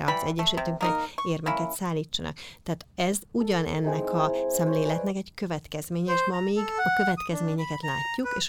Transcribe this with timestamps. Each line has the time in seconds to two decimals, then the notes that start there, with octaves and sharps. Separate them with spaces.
0.08 E3 G3 B5
0.39 A3
0.57 C3
0.81 A#3 D#4 A#4
1.18 C#6
1.46 A#3 C#4 E4
3.41 A4
3.83 G#3 C4 D#4 E4
4.16 E4 A#5
4.67 C5 C#5
4.85 B4 D5 G#5
6.08 C5
6.33 A#5
6.56 A4
6.78 F#5
7.18 D#6
7.32 D4
7.59 B5
7.83 A#5
8.25 B4